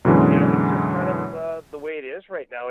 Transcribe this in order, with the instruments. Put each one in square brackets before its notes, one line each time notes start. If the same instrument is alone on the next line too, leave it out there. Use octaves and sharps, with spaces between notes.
[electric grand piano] F#2 B2 D3 E3 G#3